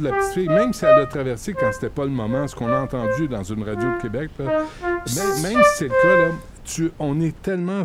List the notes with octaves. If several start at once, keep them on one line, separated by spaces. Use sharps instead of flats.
G4
D#5
D#5
C5
C5
D5
C5
F4
D#4
F4
G4
D5
C5